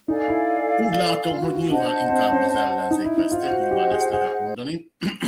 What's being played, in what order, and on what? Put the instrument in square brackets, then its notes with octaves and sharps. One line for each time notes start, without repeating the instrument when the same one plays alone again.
[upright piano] D#4 [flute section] A4 D5 F5 G#5
[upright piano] E4
F4
F#4
F4
[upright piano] D4 [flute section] C5 D#5 F#5 A5
[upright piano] C4
C#4
D#4
E4
D#4
[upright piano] F4 [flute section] C5 D#5 F#5
[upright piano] F#4
G4
G#4
G#4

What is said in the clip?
Úgy látom, hogy nyilván inkább az ellenzék vesztett, nyilván ezt lehet mondani,